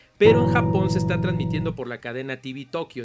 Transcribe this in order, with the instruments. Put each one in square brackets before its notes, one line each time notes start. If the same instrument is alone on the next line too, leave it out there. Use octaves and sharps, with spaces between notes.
[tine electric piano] G1 A#2 E3 F#3 A#5